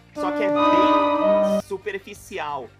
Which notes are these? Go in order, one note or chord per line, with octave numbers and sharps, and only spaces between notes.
D4
D#4 B5 D#6
G3 D#5